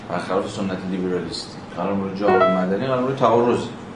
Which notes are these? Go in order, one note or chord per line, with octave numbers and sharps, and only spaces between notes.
F#4
A#4
E5